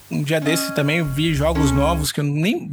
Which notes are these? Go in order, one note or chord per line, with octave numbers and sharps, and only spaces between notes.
C#4 D#5
F#1
C#2
G#3 C#4 A4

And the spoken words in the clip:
Um dia desse também eu vi jogos novos, que eu nem.